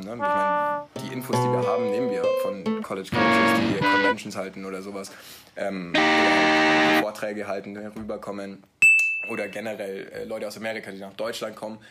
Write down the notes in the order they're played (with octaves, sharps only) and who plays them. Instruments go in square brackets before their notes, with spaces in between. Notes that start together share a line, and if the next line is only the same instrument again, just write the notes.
[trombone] D4
[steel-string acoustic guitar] C3
B2
B3
C5
A3
[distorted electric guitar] A#2 E3 [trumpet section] A#3 C#5
[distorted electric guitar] D4 B5 [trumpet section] B4
[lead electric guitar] D#4 G4
[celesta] E7